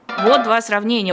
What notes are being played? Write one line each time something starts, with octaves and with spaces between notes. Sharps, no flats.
D5 F5
E5 G5
D5 F5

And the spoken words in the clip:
Вот два сравнения.